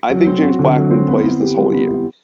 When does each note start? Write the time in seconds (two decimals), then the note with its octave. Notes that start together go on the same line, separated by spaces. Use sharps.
0.10 F#3
0.27 C4
0.43 F#4
0.59 D3
0.76 F#3
0.91 C4
1.08 B3
1.23 E4
1.40 G4
1.57 G3
1.72 B3
1.89 E4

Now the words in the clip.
I think James Blackman plays this whole year.